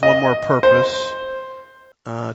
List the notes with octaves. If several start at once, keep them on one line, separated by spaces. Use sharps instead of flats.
D#5
C5